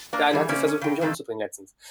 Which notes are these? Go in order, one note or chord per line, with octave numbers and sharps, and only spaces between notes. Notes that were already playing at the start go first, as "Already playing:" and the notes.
A#3 D4 A#4
E3 G3 G#4
C#3 A#3 C#4 C5 D5
C#4
C#3 G5
G2 D#3 C4 A4